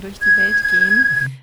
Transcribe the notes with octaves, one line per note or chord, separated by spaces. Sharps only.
G#6